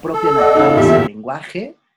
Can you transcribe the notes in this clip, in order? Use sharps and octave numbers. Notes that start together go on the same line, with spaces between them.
A4
D5 D#5 F#5
C#3 D#4
E2 A#2 G4 E5